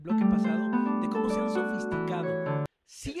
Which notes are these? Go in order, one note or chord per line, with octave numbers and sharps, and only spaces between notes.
A3
G3
C5
B3
D4
A4
D5
F#4
E3
C#5
D3